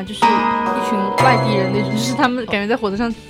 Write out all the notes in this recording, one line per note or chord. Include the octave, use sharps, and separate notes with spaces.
G#3 A#3 D#4 A#5 B5 D#6
F#3 B4
C3 E3 F3 B3 C#5 C7